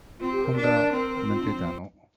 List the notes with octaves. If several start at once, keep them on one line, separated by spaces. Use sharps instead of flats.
C4 F4
G4
A#4
D4
C4
F4
D4
F3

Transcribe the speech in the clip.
本田コメンテーターの